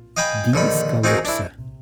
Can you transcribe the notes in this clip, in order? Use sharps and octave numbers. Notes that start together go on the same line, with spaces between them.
D#5 F5 G5 G#5 B5
A#1 D3 D#3 B5
C4 D#4 F4 F#4 G#4 A#4
D4 E4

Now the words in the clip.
De skal vokse.